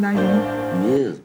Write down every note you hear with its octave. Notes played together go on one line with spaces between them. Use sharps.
A1 G2 A#3 D4 C5 G6